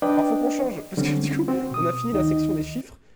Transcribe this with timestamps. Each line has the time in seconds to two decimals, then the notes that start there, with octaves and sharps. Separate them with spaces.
0.02 D4 B4 D5 D#5 G5
0.97 D3 G3 C4 C#4
1.48 C4 F#4
1.71 B2 D#6
2.13 D2 D#3 D#4 D#5